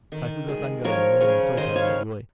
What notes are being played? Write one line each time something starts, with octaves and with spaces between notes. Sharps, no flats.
D#3
G#3
F3 A#4 C#5
C#3 A#4 C#5
D#3 C5 D#5
C#5 F5